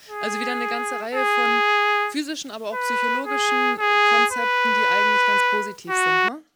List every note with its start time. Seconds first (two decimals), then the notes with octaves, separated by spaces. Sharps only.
0.09 G#4
1.15 G#4
2.74 B4
3.27 G#4
3.79 G#4
4.32 B4
5.90 F#4